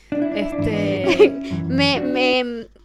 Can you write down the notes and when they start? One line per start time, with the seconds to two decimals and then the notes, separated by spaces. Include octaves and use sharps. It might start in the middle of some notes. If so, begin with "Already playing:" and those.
0.12 D4
0.22 E4
0.32 D4
0.42 E4
0.52 D4
0.58 G#2 E3 E4
0.73 B3 D4
1.04 C#4 E4
1.51 F#2 E3
1.96 D4 F#4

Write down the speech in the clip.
Este. me, me,